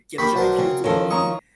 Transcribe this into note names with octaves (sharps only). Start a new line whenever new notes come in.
A#3 G4 B5 C#6 B6
B1 D4 F#4 A#4 C5
C#3 C4
D#3 F3 C#4 A4
C#5 A#5 C#6 D#6